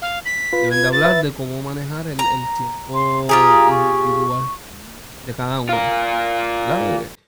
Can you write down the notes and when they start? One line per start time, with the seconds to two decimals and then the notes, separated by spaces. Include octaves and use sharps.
0.02 F5
0.25 B6
0.53 F4 B4
0.71 G#6
0.93 A6
1.05 B4 E5
2.19 A#5
2.95 C6
3.29 F4 G4 G#4 A#5 D#6
3.70 C#6
5.69 F4 A#4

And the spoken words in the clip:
Deben de hablar de cómo manejar el, el tiempo individual de cada uno. ¿Verdad?